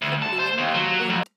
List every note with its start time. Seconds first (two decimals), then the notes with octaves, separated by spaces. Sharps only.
0.02 D2
0.22 A5
0.39 C5
0.58 D#2
0.74 F#3
1.10 F2